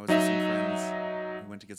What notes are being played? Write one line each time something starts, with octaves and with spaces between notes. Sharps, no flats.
F#3 D#4 D#5 E5